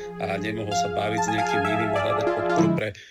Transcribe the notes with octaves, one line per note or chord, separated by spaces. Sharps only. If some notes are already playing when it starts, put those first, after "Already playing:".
Already playing: F3 G#4
F5
A5
G#5
F5
G#5
E5
D5
F4
F4
D3 F3 G#3 E4